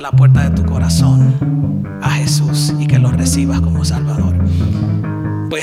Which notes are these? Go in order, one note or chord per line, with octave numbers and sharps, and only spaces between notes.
C3
E2 A3
G#3
E2 G3
G#3
E2
C3
D3 A3
D3 C#4
G2
G2
D3
D3
D3 D4
D3
B2 A#3
B3
E2
C4
E2 C#4
E2
D3
D3
F2 G3
D3 G3
G#2 F#3
D#3
G#2
E3
G#2 D#3
G#2